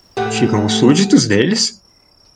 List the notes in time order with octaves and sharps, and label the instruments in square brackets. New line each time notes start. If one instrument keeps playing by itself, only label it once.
[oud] A2 A3 [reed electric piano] G4 F#5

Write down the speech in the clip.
ficam os súditos deles,